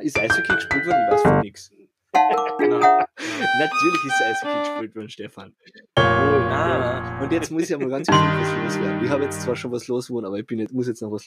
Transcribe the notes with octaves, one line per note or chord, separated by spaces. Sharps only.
D7
G6
F#6
B6
F5
G#4
G1
D#4 C#5 F5 F#5 A5 C6
A#4 D6
D4 F4 G#4
C#5 E5 F#5 A#5 D#6
G5
D#6
G5
D4
F1 A#2 C#5 G7
G2 D#3 D#4 C6